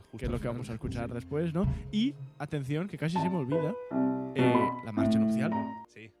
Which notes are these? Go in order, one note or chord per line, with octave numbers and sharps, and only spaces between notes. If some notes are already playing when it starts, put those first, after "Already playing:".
C#3 G#3
F2
C#3
A5
B4
C2
B2
B5
A2
A#5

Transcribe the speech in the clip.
justo que es lo que vamos a escuchar Sí. después, ¿no? Y, atención, que casi se me olvida, eh, la marcha nupcial. Sí.